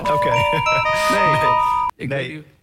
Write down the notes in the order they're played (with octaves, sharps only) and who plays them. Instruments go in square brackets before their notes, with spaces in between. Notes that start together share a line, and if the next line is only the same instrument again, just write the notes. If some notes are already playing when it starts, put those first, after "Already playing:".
[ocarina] D5 [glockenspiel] B5
[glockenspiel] A#5 D7 F7
[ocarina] D#5 [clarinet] E6 [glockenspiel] D7
[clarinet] D#5 [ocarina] D#6
[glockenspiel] A#5 [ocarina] D#6
[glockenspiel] B5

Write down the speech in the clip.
Oké. Okay. Nee, nee, dat, ik, nee